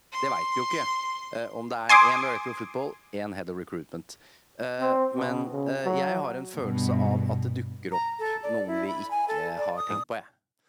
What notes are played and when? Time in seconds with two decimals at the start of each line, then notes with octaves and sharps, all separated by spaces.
0.12 C6
1.89 G#5 C6 D6 D#6
4.80 C4
5.17 B2
5.52 C#3
5.85 F#3
6.54 G2 B2
7.92 A#5
8.19 A4
8.43 D5
8.67 E4
8.87 B5
9.10 G#5
9.28 A4
9.57 D5
9.77 D#6